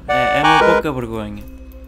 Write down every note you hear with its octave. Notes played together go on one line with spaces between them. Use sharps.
D5 F#5
G5 G#5 A#5 C#6 D6 F#6
G#3 A#4 B4